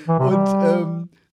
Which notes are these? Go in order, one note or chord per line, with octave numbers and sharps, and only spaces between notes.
E3
C3
G3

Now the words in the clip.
und ähm,